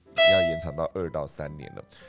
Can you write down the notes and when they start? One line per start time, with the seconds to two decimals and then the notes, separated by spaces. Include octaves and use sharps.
0.17 E5